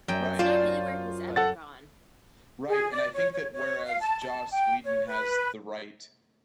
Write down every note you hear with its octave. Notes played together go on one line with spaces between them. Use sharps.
F#2 G5
F4 C5 D5 A5
A4 F#5 A6
G#4
D5
C#5
C#5
C#5
F5
A5
A5
G5
C#5
B4